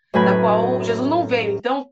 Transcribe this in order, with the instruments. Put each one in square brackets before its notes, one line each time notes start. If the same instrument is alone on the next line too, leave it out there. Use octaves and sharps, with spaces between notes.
[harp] F#2 A2 B4 G#5 B5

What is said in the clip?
da qual Jesus não veio. Então